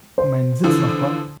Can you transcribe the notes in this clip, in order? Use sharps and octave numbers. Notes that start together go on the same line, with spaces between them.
C5
D3 E3 F3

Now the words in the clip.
Mein Sitznachbar,